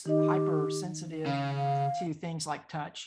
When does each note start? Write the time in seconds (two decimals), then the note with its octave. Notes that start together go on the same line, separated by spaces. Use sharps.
0.06 D#3 D#4 G4 D#5
1.26 C#3 F5
1.57 F5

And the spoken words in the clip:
hypersensitive to things like touch.